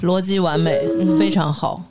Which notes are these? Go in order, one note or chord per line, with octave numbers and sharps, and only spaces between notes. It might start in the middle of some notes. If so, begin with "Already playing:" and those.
G#4
C#5
E4
D#4